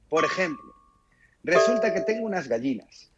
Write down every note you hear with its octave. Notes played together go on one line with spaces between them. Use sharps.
C#6 D6
G4 A4 D5 E5